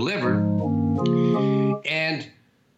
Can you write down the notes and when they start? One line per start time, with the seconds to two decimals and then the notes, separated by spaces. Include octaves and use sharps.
0.23 G#2 F3 G#3 D#4
0.60 G2 D#3 A#3 C#4
0.97 C#3 F3 A#3 F4 G#4
1.35 C#3 G#3 C#4 G4